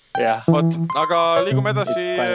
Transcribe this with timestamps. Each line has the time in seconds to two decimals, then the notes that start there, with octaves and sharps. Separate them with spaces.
0.15 G5
0.48 E3
0.90 C6
1.36 C#5
1.51 C3
1.87 E5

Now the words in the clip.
jah, vot, aga liigume edasi